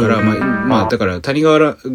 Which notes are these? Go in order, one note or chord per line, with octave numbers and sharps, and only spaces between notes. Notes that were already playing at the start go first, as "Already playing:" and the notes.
D#4
G3
A2